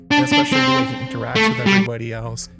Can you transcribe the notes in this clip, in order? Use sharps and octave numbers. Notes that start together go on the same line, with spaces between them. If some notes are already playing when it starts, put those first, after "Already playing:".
D4
D4
C4
A3
G3